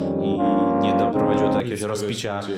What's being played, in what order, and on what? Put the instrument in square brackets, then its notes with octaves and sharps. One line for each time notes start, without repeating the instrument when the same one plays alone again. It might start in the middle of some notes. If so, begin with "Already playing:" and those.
Already playing: [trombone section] F2 D#3 G3 C#4
G2 F3 A#3 C#4 F4
F2 C#3 G#3 C4 D#4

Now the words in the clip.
i nie doprowadziło to jakiegoś rozbicia